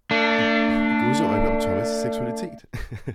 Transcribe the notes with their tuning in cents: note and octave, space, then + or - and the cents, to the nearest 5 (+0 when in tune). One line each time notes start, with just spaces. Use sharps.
A3 +45 D4 +0